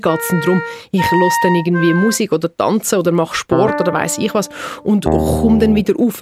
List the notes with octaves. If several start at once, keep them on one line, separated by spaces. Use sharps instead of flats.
A#4
A#5
C5
C3
D4
D#2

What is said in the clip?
geht es darum, ich höre dann irgendwie Musik oder tanzen oder mache Sport oder weiß ich was und komme dann wieder rauf.